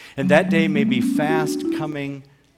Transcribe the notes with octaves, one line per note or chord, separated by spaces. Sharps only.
F#3
G3
A3
B3
C#4
D4
F#4
D4
E4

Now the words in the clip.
And that day may be fast coming